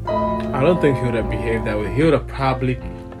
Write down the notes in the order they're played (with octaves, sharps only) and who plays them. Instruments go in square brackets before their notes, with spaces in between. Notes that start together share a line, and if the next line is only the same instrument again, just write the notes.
[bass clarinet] D2 [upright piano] A3 D#5 B5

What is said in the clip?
I don't think he would have behaved that way. He would have probably